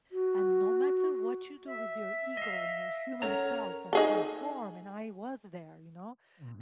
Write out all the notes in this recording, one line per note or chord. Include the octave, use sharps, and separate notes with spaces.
F#4
E5
D#5 F5
C#4 A4 A#4 C#5 F#5 A#5
D#4 G#4 A4